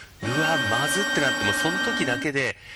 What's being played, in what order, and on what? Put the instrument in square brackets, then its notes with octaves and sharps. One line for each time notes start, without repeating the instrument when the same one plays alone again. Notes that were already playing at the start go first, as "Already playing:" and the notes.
[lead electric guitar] C#4 D4 [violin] G6 A#6